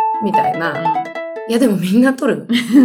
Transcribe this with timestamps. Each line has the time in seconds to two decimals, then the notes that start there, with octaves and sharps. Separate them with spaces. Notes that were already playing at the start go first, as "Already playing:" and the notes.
Already playing: A4 A5
0.14 E4
0.34 A4 A5
0.44 F#5
0.54 E4 E5
0.64 D5
0.74 A4 E5
0.85 A5
0.94 E4 F#5
1.05 E5
1.15 E4 E5
1.36 A4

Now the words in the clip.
みたいな。いやでもみんな取る。